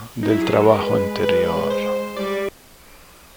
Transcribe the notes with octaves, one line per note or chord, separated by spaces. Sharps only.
D#4
F#3 E4
G#4
A4
A#4
G#3 B4
B4
B4
C5
G3 D5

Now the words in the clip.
del trabajo interior.